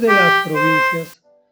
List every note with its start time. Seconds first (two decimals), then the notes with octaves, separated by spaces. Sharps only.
0.09 G4
0.55 C5